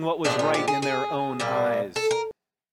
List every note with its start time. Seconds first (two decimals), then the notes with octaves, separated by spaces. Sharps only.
0.24 A#2 F3 G#3 B3 D4
0.39 D#4
0.54 G4
0.68 G#4
0.82 G#4
1.40 A#2 G3 A#3
1.96 A4
2.11 A#4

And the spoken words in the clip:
what was right in their own eyes.